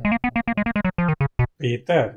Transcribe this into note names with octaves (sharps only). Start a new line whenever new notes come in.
G#3
A#3
B3
A#3
A#3
G#3
A#3
G#3
F#3
F3
D#3
C#3
B2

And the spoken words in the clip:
nem, nem tudom. Péter?